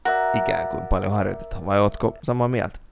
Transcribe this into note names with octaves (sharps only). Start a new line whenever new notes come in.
F#4 A#4 D5 E5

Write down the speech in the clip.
ikään kuin paljon harjoitetaan, vai ootko samaa mieltä?